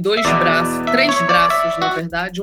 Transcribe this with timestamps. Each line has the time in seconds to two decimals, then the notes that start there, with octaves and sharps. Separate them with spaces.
0.17 E5
0.25 E2 B2 D5
0.87 E5
1.09 C#5
1.29 D5
1.50 E5
1.82 F#4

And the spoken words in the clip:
dois braços, três braços, na verdade.